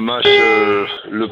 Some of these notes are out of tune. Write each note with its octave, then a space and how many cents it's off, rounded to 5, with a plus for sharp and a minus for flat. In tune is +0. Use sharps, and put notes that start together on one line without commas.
G#4 -35